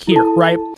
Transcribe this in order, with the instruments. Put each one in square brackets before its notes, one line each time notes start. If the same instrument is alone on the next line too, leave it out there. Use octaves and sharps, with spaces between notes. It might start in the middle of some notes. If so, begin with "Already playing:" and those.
[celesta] E4
A4
A5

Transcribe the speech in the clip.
here? Right?